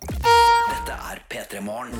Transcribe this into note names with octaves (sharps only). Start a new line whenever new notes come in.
A#4